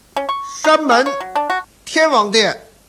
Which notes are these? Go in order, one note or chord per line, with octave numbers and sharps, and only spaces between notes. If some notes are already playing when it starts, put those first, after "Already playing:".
C#4
C#6
D#4
G#4
C#5
F#3
D4
F#4